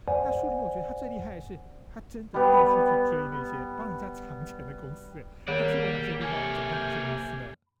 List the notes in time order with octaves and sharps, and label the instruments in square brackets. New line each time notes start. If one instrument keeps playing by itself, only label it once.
[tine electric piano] C5 D5 F#5 G#5
[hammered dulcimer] G3 B3
[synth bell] D#3 C#5 D7 [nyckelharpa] A#3 [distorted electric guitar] G4 D5
[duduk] C3 [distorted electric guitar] A#3 A4 [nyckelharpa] G#5
[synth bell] G6